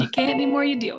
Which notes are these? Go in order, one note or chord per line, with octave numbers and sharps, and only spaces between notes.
F5
A4
B4